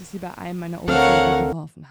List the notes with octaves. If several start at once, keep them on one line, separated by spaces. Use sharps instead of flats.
D2 C4 A4 A#4 C#5 F5 F#5